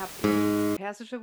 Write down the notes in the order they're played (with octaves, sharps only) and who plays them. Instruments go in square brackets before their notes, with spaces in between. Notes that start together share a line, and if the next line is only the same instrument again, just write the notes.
[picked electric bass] G#2